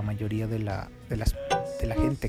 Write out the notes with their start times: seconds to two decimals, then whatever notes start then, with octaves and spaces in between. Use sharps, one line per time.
1.35 C#5
1.51 G4 B4 G5
1.95 D#4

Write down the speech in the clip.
mayoría de, la, de las de la gente